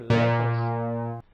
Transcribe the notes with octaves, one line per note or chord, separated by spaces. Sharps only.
A#2